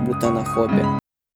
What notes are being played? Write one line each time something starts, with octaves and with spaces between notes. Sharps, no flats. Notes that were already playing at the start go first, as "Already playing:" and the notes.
Already playing: C#2 C#3 G#3 D#6
D#6
C#2 C#6
D#6
C#6
C#3 G#3
B5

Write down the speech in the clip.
будто она хобби.